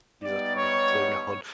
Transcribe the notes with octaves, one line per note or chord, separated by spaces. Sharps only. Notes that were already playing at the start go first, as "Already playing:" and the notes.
G3 B3 D#4 G4 D5
C#5